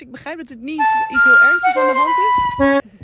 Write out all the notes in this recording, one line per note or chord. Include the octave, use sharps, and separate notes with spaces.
A5
F6
F#5
C5
C6
B5
C#4